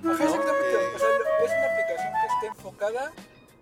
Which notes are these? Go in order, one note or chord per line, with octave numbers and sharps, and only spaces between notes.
E4
D#4
C#5
C#5
D#5
E5
F#5
A5
B5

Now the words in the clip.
Ajá, ¿no? exactamente. O sea, es una aplicación que está enfocada